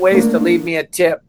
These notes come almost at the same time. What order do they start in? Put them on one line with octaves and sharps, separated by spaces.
A3 A#3 D4